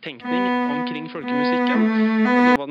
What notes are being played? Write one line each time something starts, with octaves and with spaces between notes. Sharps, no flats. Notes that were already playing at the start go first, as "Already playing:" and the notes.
B3
B3
A3
B3